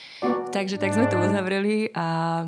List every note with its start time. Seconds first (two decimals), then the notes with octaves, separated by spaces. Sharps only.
0.22 B3 F#4 D5
0.72 G#2 D4